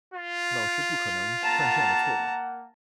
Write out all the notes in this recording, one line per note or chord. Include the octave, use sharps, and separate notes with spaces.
F4
A#3 F#5 A5 A#5